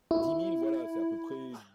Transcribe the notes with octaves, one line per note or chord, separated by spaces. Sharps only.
E4